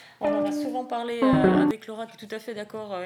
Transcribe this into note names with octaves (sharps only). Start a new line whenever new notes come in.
D4 D5
C4 C5
D#3 D#4
F#3 F#4
D4